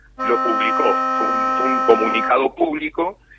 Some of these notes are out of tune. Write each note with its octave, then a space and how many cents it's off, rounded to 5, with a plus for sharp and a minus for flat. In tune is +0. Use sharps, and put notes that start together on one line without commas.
C4 +0 D#5 +0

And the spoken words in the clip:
lo publicó. Fue un, comunicado público.